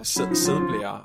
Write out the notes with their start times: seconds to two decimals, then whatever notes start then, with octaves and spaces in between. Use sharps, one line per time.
0.16 F#3 E4
0.31 F3 D#4
0.41 F3
0.45 F#3 F4
0.60 F3